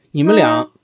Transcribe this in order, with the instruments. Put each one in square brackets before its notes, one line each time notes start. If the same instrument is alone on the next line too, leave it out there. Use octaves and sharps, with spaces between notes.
[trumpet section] D#4